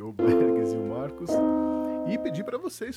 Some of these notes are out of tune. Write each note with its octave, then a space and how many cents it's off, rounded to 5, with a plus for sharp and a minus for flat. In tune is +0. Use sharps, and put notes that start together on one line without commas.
C4 +0 F4 -25 A4 +10
C4 -25 D#4 +0